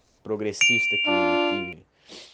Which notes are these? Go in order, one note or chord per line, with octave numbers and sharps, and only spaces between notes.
D7 F7
D4 F4